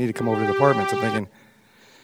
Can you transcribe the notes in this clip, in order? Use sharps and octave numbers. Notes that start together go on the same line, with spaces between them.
G4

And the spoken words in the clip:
need to come over to the apartments. I'm thinking,